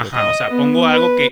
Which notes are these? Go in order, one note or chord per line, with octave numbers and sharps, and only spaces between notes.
D#5
B3
B4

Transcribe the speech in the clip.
Ajá, o sea, pongo algo que...